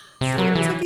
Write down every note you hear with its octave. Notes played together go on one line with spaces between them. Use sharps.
C3
F#3
E3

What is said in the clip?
sobres, aquí